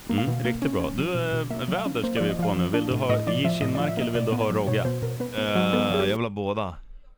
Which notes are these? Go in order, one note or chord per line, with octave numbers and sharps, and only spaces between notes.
A#3
F5
B2
A#3
C#4
C#4
F#3
B2
B2
A#3 E5
F#3
F5
C#4
A#3 C5
D5
F3
D#5
F3 F5
F3
D4
A2
A2 D#5
F3 D5
F3 E5
A2 D#5
D5
F3
F5
E5
A#3 D#5
B2 D5
B3
C#5
F#3
B2 C#5
B2 C5
B2 A#4
B3 B4
B3
F#3
B3 A4
F#3 G#4
G4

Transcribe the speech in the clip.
Mm, riktigt bra. Du, eh, väder ska vi få nu. Vill du ha J. Kinmark eller vill du ha Rogga? Uh, jag vill ha båda.